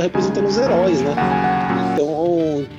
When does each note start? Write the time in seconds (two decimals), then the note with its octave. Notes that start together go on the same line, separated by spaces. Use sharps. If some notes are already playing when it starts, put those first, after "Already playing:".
0.14 D#2 C#3 G#3 D#4 G#5
0.66 F#2 F3 A#3 C#4
1.17 D#2 C#3 F#3 F#5
1.31 G#5
1.44 F#5
1.70 A#2 F#3 C#4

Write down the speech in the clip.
representando os heróis, né? Então,